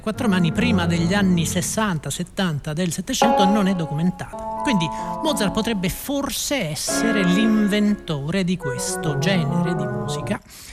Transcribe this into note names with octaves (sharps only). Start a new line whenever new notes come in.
G#2 D3 G#3 A#3
F#2 F3 F#3 G#3
A1 D3 A3
F#2
C#4
A3
B4
F3
C#4
F3 G#3 C#4 F4 C#5 E5
B4
F#3
F#4
C#3
E3
A#3
F3
F#4
G#3
D3
D3
A#2